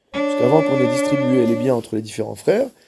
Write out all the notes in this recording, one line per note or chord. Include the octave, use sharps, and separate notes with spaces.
D4 C#5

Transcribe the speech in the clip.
Parce qu'avant qu'on ait distribué les biens entre les différents frères,